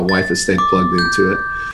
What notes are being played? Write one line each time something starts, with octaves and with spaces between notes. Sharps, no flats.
A6
D6
G6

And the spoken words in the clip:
wife has stayed plugged into it.